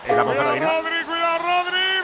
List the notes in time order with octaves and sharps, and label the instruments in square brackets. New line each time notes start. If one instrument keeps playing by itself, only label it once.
[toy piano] D4 G#4 E5 F5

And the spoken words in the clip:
en la Cuidado Ponferradina. Rodri, cuidado Rodri,